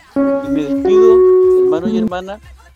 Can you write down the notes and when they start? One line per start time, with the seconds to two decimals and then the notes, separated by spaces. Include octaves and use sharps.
0.16 C#4
0.85 F#4
1.85 A3